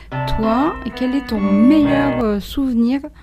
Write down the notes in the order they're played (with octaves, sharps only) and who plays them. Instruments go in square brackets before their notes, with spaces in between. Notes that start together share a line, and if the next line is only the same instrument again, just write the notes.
[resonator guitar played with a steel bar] C3 D5 A5
C4 A#4 E5
[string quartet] B3
[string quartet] G#2 C#6 [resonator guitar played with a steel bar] D4
[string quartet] B2 D#3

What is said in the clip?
toi, quel est ton meilleur euh, souvenir